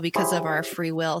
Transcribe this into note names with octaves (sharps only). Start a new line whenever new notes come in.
E4 G4 G#4 C5 C#5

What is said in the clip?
because of our free will.